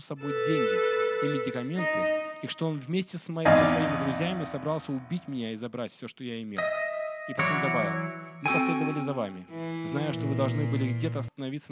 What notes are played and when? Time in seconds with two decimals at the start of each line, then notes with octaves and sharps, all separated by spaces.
0.21 A4 B4
1.76 D#4 D#5
3.45 G#1 E2 D5 D#5 F5 G#5
6.58 D#5 E5
7.39 E3 F#3 E4 F#4 C#5 D5
8.46 C4 F#4 A4 G5 G#5
9.50 E3
10.12 A#2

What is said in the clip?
с собой деньги и медикаменты, и что он вместе со своими друзьями собрался убить меня и забрать все, что я имел. И потом добавил, мы последовали за вами, зная, что вы должны были где-то остановиться